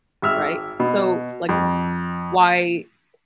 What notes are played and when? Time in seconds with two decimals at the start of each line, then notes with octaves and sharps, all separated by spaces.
0.22 G#1 E5 F6
0.80 B2
1.49 F2